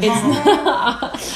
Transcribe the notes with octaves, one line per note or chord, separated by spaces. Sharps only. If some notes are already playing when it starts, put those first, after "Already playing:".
A#3
C#3
G#3
A#2
D4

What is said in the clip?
It's. not,